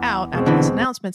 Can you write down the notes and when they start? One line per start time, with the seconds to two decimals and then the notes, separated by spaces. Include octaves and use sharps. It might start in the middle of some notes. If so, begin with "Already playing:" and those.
Already playing: E2
0.34 B2 G#3 C4
0.46 D3 E3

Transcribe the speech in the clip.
out after this announcement